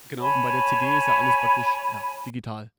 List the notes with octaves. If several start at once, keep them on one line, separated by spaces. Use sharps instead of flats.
C#5 G#5 A5 B5